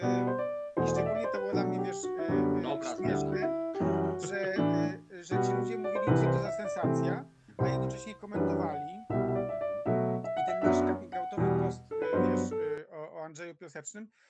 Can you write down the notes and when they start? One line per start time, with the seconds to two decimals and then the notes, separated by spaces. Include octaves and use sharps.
0.01 B2 G3 B3 D5
0.27 C5
0.38 D5
0.77 E2 B2 A3 C5
0.88 C5
0.96 D5
1.06 E5
1.15 D5
1.24 C5
1.34 B4
1.52 B2 F#3 A3 D4 A4
1.78 G4
2.03 F#4
2.19 E4
2.28 F#2 D3 G3 B3 D4 F#4
2.66 E4
2.98 F#4
3.03 D2 D3 G3 E4
3.32 F#4
3.42 E4
3.74 G4
3.80 F#2 E3 G3 F#4
4.56 A2 E3 A3 D4
5.31 B2 G3 B3 F#4
5.84 D5
5.95 C5
6.07 C2 C3 E3 B4
6.22 B4
6.26 C5
6.45 E5
6.64 D5
6.83 C3 E3 A3 C4
7.59 C2 C3 G3 C5
8.34 F#2 E3 G3 D4 B4
8.72 F#5
9.10 C2 B2 G3 E5
9.28 E5
9.35 D5
9.49 E5
9.61 D5
9.86 B2 F#3 A3 E5
10.24 E5
10.37 F#5
10.48 E5
10.61 F#2 F#3 B3 D4 E5
11.12 F#5
11.37 E2 B2 G3
11.91 A4
12.02 B4
12.13 G2 F#3 B3 C5
12.51 A4